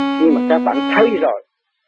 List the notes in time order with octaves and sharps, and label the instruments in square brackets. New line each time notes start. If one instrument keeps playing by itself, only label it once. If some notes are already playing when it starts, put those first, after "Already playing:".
Already playing: [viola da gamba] C#4
B3
C#4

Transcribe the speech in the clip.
Khi mà các bạn thấy rồi,